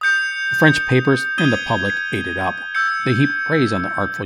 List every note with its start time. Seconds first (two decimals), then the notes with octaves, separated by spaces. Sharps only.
0.01 D#6 G6 C#7
1.38 D#6 G#6 D#7 G7
2.75 E6 G6 C#7